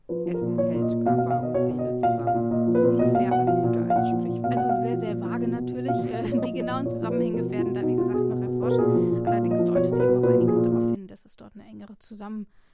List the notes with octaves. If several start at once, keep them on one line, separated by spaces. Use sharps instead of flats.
F3 B4
F3
A#4
A#2
F3 C#5
A#2
D#5
A#2
B2 F5
F5
B2
F5
B2 D#5
B2 C#5
B2
D#5
B2
A#2 F5
A#2
F5
A#2
A#2 D#5
F3
B4
A#2
B2 D#5
B2 F5
B2 F#5
F3 F5
A#2
F3
F5
A#2 F#5
F3
A#2
B2 F5
B2 F#5
F5
B2
F3
A#2
F3
B2
B2
B2
A#2 F5
A#2
F5
A#2
C#5
F3 D#5
F3
D#5
A#2
A#2 C#5
F3
B4
F3
B2 A#4
B2
F4
B2
B2 D#4
B2 F4
B2 G#4
B2
B2
B2 B4
A#4
A#2 G#4
F3
A#2
A#2 F5
F3
D#5
F3
B2 C#5
B2 A#4
B4
B2
A#2 B4
F3
G#4
A#2
A#2